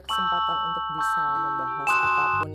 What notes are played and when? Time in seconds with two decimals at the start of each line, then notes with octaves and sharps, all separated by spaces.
0.09 A5 C#6 E6 G6 F#7
0.98 A5 C#6 E6 G6
1.87 G#5 C6 D#6 F#6 E7